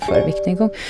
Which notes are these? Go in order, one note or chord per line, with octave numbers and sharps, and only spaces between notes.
G#5
G4
D5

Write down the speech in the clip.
för viktnedgång.